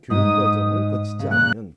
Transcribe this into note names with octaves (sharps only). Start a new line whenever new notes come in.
G#2 D#6
C#3
A#2 F#6